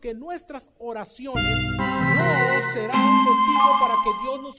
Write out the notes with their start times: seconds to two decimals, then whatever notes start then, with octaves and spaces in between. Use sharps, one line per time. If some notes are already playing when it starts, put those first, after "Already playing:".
1.35 B1 G2 F5
1.79 G3 C4 B5
2.01 C3 E3 A3 B6
2.19 F#4 A#4 C5
2.93 G#3 A3 C4 C6
3.56 G#5 D6